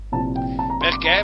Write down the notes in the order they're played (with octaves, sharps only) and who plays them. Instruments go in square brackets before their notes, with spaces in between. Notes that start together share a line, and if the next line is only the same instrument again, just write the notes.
[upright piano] C2 A#2 F3 C4 A5
G5
A5
A#5
C6
D6
A#5